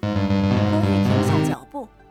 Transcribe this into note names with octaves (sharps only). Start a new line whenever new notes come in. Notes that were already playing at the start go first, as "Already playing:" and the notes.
G#2
G2
G2
G2
B2
G#2
G2
B2
G#2 C3
C3 D#3